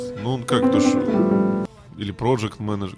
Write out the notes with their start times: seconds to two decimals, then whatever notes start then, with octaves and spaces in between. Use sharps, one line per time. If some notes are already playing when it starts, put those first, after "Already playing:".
Already playing: B3
0.50 B3
0.62 C4
0.73 D4
0.85 C4
0.96 B3
1.08 A3
1.14 G3
1.19 F3
1.31 G3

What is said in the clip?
Ну, он как, то ж... Или project менеджер.